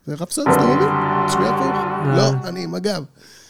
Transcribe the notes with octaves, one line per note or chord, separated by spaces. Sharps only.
F#1 D3 G3 C4 F#4 A#4 B4 C6